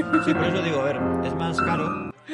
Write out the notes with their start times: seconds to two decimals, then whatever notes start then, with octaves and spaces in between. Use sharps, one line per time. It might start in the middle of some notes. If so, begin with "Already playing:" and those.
Already playing: A#1 A2 F3 F6
0.13 E6
0.35 G#1 G#2 D#3
0.97 F2 C3 F3 G#3
1.58 E1 D#2 D3 F#3 E6
1.68 D#6
1.77 D6
1.86 D#6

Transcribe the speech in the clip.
Sí, por eso digo, a ver, es más caro,